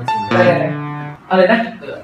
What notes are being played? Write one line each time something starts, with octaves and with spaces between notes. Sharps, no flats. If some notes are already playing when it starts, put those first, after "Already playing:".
A5
A#2
D3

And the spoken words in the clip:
อะไรอะไรนะ